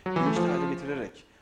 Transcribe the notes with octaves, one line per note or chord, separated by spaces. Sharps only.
F#3
E3
A3
F3